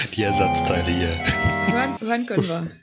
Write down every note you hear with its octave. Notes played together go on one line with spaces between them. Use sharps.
E2 C#3 F3 G#3 G5
F#5
F#2 D#3 G3 A#3 E5